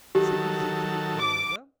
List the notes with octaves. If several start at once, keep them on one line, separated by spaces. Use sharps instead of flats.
D#3 F#3 G4 A4
D6